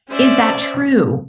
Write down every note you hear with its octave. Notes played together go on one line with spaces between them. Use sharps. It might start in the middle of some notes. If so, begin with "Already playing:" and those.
C#4 C5 D5 E5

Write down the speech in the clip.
Is that true?